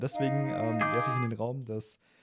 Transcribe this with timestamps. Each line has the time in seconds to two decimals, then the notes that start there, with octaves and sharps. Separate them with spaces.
0.12 D#4 F5
0.81 G#4 D6 G6